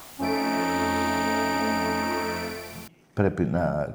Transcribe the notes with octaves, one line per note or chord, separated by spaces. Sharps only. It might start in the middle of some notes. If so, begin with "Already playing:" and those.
F2 A3 C#4 D#4 D7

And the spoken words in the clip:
πρέπει να...